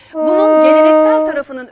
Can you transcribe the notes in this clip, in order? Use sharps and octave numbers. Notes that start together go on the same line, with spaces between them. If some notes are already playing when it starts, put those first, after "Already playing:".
D#4